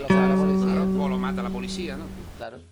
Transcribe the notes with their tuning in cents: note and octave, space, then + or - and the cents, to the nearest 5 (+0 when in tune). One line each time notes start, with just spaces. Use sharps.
F#3 +45